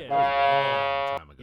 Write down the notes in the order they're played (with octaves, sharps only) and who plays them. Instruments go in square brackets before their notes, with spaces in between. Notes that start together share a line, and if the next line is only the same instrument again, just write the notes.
[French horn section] C#3 [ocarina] F5